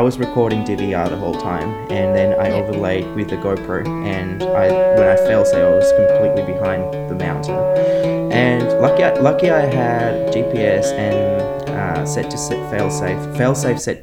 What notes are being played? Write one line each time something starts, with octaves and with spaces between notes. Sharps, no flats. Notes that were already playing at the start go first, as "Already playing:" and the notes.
Already playing: G#4
D4
B3
G#4
D4
A3
A4
F#3
A3
A4
E3
A3
A3
E4
E3
E4
F#3
F#3
F#4
C#4
C#4
C#4
D3
C#4
D3
D3
D3
F#3
E3
E3
A3
C#4
A3
C#4
G#3
E3
C#3
G#3
C#3
C#3
F#4
D4
D3
D3
D3
F#4
D3
D4
D3
D4